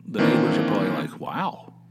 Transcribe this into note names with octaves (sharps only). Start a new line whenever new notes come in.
D#3 E3 A#3 C4 D4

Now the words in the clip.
The neighbors are probably like, "Wow,